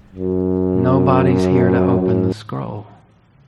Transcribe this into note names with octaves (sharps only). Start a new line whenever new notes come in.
F#2
F#2